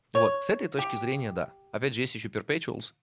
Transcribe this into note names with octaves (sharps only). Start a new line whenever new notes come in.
C#5
G4